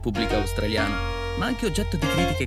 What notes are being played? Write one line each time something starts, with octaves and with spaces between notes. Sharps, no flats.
C#4 F4 A#4
D#4 F#4
A#3 C#4
A#3 C#4 C5
C#4 F4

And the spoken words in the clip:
pubblico australiano ma anche oggetto di critiche